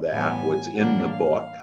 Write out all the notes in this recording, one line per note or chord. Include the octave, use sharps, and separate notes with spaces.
A2 E3 G3 B3 G#5
A2 E3 G3 A#3 D4 F#5
F5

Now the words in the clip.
that, what's in the book,